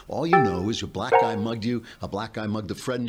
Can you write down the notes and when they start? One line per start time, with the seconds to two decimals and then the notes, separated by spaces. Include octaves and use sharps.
0.33 G4 G5 E6 A6
1.12 A#4 C5 F#5 G#5 A#5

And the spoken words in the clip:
All you know is a black guy mugged you, a black guy mugged a friend